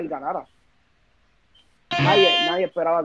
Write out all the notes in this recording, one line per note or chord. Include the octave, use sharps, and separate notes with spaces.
F4
C#3
D#4
F4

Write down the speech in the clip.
él ganara. Nadie, nadie esperaba